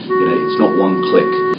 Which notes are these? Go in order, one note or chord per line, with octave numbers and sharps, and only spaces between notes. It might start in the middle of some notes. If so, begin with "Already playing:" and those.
F#4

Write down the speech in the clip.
You know, it's not one click.